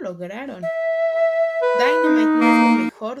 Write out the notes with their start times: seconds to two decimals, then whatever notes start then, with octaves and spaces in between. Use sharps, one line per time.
0.63 E5
1.62 B4
2.02 D#4
2.40 A#3